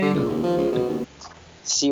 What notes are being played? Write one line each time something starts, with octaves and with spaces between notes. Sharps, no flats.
D3
C#2
D#2
F3
C#2
B2
D#2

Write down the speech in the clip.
ahí nomás. Sí,